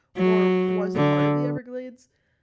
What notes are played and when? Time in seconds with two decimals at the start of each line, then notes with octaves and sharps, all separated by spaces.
0.17 F#3
0.96 D3